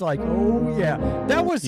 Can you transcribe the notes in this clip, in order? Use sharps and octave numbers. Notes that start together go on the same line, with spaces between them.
C2 G#3 A#3
D#3
C#2 G#2 G#3 C4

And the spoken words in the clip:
like, oh yeah, that was